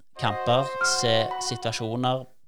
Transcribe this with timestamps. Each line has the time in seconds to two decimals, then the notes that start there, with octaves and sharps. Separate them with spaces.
0.17 F#4 C5 D#5
0.81 F#4 F6
1.31 B5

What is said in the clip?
kamper, se situasjoner,